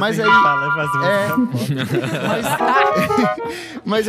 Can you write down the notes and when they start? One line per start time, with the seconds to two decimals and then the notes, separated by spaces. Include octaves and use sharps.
0.24 B5 D6 F6
2.59 A#3 B3 E4 G4 G#5
2.75 G4 G#4 C#5 F#5 G#5 C#6
2.90 D#5 C#6
3.08 G#4 A4
3.23 D#5 F#5 C6
3.38 A#4